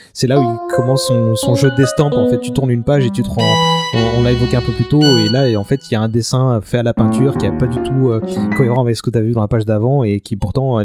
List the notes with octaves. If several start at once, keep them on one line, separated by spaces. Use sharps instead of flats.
F4
C5
C#4
F#6
D#5
B3
G3
E3 B5
C#2 F#4
E3 F#6
A2
F4
D#2
F4
F#3
G#2
B6